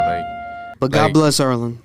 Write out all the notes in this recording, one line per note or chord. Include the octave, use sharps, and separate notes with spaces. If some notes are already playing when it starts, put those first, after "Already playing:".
Already playing: F5